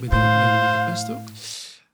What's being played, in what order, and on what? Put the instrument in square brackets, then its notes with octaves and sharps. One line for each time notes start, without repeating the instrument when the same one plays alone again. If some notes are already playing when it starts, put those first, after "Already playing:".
[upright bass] A2 [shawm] C5 [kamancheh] F5